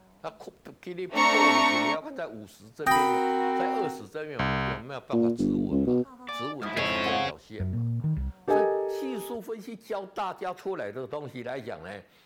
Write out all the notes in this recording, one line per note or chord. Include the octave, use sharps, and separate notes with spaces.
A3 C4 D4 A#5 C#6
C4 F#4 A#4 G5 B5 D#6 G6 A#6
C2
A#2
G1
C#2
B2
D5 G#5
G#2 E4 D#6 F6
F2 G#4 C#5
F5 F#5
F#2
A#2
D#3
C2
G4 A4 A#4 D#5 G#5